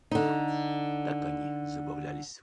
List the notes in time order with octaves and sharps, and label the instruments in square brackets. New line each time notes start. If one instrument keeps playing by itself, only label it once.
[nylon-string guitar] D3 D#4